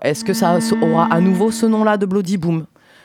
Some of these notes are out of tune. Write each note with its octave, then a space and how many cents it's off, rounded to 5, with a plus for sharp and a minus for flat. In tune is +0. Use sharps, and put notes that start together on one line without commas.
A3 +40 D#4 +0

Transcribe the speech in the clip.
Est-ce que ça aura à nouveau ce nom-là de Bloody Boom?